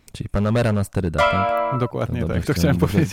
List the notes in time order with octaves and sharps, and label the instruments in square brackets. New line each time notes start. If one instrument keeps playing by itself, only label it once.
[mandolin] A#3 E4 F5 [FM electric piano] D5 B5 E6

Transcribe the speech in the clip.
Czyli Panamera na sterydach, tak? Dokładnie to tak, to chciałem powiedzieć.